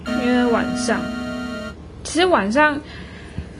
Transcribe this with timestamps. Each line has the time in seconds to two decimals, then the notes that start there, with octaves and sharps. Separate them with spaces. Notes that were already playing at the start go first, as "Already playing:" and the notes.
0.06 A3 B3 D#5 F6